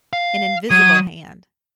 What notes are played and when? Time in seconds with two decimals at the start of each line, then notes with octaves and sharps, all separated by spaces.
0.13 F5
0.71 F#3 D#6 G#6